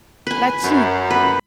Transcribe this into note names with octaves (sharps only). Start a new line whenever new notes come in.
B4 G#5
F#2
B4